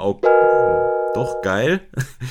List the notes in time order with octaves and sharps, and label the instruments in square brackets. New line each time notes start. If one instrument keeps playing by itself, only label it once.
[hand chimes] F#4 A#4 B4 D#5 G#5 F6